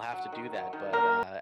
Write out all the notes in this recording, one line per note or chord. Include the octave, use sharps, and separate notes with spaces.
F#3
D#3
F#3
D#3
A#3 A#4